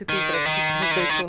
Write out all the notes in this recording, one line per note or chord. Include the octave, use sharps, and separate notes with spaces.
D#3
D3
D#3
E3
D#3
D3
D#3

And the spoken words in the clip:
si ti izrekel, ti si se zdaj to